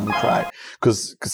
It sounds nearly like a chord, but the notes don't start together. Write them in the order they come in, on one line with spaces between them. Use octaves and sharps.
D#6 G#5 C6 F5